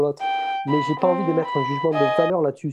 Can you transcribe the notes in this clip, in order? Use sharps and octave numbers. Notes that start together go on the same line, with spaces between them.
G5
B5
C4
B5
D#5 G#5